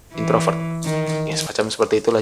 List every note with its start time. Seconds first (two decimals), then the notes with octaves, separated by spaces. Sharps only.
0.14 E3
0.86 D#3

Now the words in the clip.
introvert. Ya semacam seperti itulah.